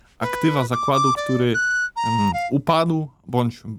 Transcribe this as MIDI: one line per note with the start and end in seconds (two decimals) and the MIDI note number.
0.21 0.66 71
0.72 0.91 86
0.92 1.14 86
1.16 1.42 74
1.54 1.85 90
1.96 2.31 82
2.34 2.47 77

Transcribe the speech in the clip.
aktywa zakładu, który um, upadł bądź